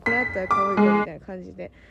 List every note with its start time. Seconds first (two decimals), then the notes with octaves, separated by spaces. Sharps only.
0.06 B6
0.51 D6
0.77 G#3